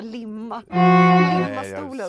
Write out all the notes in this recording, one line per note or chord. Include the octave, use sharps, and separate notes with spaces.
F3 F#4